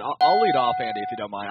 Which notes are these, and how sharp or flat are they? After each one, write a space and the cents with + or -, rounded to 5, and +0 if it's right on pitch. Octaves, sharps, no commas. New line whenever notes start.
F#5 +0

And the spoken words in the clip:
I'll, I'll lead off, Andy, if you don't mind.